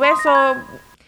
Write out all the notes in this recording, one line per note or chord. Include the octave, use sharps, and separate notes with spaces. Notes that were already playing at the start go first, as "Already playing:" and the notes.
C6
D#6
A#6
B5
G#6